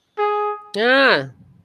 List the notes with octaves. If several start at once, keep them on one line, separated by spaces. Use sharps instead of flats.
G#4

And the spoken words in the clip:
Ah,